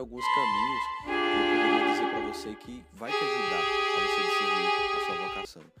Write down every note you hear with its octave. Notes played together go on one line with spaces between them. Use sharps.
A5 B5 C6
D4 F4 G4 G#4
G4 G#4